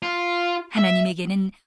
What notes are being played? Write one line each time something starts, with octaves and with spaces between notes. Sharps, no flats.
F4
E5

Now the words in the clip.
하나님에게는